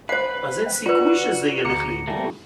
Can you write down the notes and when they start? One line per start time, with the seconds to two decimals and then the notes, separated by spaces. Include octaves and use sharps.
0.09 B4 C5 F#5
0.86 F4 F#4 B4 D5
1.65 D2 G#4 A#5 C#7
2.07 G3 A3 A#3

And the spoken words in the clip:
אז אין סיכוי שזה ילך לאיבוד.